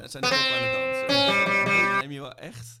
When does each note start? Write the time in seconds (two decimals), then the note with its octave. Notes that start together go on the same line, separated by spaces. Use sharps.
0.23 B3
0.31 C4
1.09 C#4
1.28 G3
1.46 G3
1.66 G3